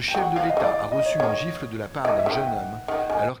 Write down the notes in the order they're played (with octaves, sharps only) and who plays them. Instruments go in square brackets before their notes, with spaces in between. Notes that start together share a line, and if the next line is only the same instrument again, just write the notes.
[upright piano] G5
[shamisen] F#3
[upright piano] F#5
[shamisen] F3 [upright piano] F5
[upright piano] D#5
[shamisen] E3
[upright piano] D5
D#5
C#5
[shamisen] D#3 [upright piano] C#5
[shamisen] E3 [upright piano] D#5
[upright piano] E5
[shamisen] D#3
[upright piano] G5
F#5
[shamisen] D#3 [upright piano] F#5
[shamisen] D#3 [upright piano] G#5